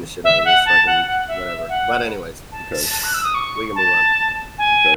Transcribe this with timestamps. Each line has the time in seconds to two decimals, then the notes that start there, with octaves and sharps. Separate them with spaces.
0.24 E5
0.45 F#5
0.66 A5
0.86 F#5
1.07 F#5
1.28 E5
1.69 F#5
2.52 A5
3.03 F#6
3.14 E6
3.24 D#6
3.34 C#6
3.75 A5
4.58 G#5